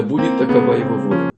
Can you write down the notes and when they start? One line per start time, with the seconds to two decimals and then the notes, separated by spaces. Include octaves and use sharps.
0.18 A#3 C4
0.49 C#3 B3
0.80 C#3 C4
1.11 F3 C#4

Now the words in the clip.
будет такова его воля.